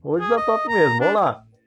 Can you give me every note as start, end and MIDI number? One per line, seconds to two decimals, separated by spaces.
0.20 0.32 68
0.37 0.66 75
0.68 0.97 82
1.00 1.13 62